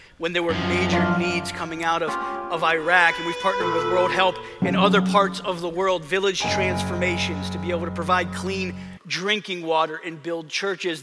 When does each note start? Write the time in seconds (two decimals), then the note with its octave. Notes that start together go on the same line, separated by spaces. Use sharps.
0.50 F#2 F3
0.92 D4 F4
2.07 C#4 F4 G4
2.84 B4
3.60 A#2 A4 B5
4.62 F#3 C#4 G4 A4 F5
6.40 F#1 D#5 G#5 D7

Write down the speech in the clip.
when there were major needs coming out of, of Iraq. And we've partnered with World Help in other parts of the world, village transformations, to be able to provide clean drinking water and build churches.